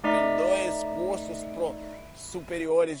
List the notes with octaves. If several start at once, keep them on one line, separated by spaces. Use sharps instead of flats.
A3 D#4 D5 D#5 A#5 B6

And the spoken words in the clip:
Tenho dois cursos pro superiores